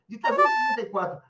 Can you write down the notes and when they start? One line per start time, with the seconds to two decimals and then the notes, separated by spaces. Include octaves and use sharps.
0.24 A#5
0.31 C#5
0.38 D5
0.45 A5